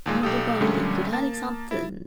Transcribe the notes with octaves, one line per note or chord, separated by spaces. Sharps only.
D#2 A#2 G#3
B1 G4 A4 D#6
F2 A#2 D3 G3 A3 C#4
A#3 A5 A6
E4